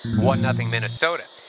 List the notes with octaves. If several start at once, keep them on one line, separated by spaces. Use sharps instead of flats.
A#2
G#2
F3
A#2